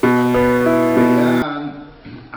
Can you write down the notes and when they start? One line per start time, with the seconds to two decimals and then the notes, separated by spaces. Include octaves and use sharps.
0.03 B2
0.34 B3
0.66 E4
0.97 B2